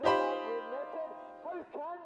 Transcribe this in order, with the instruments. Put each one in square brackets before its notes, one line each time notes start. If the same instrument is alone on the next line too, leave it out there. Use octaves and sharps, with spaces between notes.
[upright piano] D#4 F4 G4 C5 B5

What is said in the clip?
are not remitted. How can